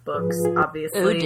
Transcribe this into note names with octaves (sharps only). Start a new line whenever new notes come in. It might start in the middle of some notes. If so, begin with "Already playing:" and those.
G#2 F3 G#4 B4
F4 G#4
F4 G#4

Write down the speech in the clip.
books, obviously.